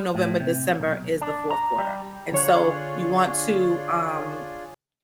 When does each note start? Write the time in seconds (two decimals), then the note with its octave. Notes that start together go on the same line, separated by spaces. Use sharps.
0.15 A2
0.40 C3
0.80 B1
1.21 D4
1.51 A#5
1.78 G3
2.32 D3 D4 F4 G#4 C#5 F#6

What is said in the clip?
November, December is the fourth quarter. And so you want to um,